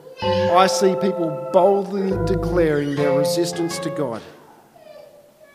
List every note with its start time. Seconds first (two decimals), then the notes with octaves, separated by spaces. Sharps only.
0.22 G2 F#3 C5 A5
0.50 E5
1.97 F#4 G#4 A#4
2.11 G#1 E3 F3 F4 B4
2.97 F3 A4
3.53 G#4
3.70 C#5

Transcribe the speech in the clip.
I see people boldly declaring their resistance to God.